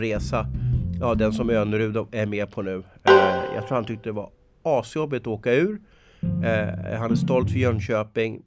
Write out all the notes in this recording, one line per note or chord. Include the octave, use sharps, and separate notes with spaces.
C2
B2
F2
A3
E3
G4 B4 C5
G1 C#2 F3
C#3 F3 F#3 A#3
F#2 A2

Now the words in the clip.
resa. Ja, den som Önerud är med på nu. Eh, jag tror han tyckte det var asjobbigt att åka ur. Eh, han är stolt för Jönköping,